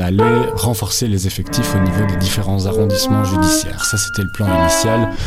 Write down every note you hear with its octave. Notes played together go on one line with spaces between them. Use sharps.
A4 A#4
G#2 D3 F3
A2
C5
C4
D#4
F6
C#4 E4